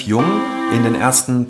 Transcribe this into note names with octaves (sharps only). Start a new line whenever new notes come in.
C4 E4 D6